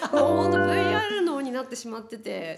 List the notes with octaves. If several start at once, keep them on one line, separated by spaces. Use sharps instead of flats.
G2 F4 D5
F#6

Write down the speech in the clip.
もう本当 VR 脳になってしまってて。